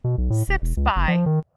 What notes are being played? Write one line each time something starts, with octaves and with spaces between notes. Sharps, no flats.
B2
B1
A2
D#1
E1
C#2
F#1
F3
D#3